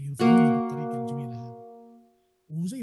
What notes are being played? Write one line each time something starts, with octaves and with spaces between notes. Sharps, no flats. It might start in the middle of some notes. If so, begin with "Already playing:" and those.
A#3 F#4 F#5